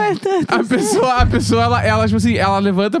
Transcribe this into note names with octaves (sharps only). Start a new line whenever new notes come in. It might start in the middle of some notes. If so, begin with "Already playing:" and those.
F2 G#2